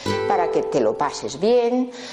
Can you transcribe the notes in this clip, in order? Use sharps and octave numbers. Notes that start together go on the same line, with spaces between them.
G4 A4 B4